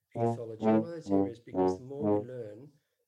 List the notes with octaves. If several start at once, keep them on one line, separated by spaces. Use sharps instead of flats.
A#2
A2
G2
F#2
G#2